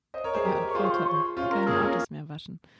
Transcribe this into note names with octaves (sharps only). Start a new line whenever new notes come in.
C5 D#5
A#4 C#5
G#4 C5
G4 A#4
C#5
F4 G#4 C5
C#5
C5
C#5
C#4 F4 C5
A#4
A#3 C#4 G#4
C#4 F4 A#4